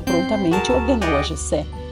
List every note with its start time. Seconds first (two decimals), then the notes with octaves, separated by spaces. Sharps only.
0.07 C4 G6 C7
0.51 F#4 G#4 A#4 A5
1.01 G4 G#4 D5 D#5 F#5 G5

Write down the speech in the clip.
prontamente ordenou a Jessé: